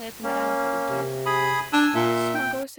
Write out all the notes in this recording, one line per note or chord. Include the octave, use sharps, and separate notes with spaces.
A#3 C#4
C3
G#4 B5 D#6
D4 G#5 E6
A#2 E5
G5